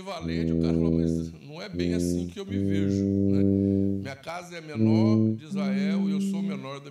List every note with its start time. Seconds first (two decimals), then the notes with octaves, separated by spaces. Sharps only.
0.22 E2
1.74 F2
2.49 G2
4.77 A2
5.51 G3